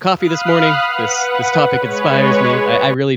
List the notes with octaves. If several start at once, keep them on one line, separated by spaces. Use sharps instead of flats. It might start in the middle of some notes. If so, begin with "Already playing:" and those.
F5 B5 D#6 F6 F#6
B4 F#5
G#3 B4 C#5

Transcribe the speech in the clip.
coffee this morning. This this topic inspires me. I, I really